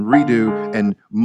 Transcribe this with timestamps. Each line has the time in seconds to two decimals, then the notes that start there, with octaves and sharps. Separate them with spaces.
0.12 D3 F5
0.47 G#3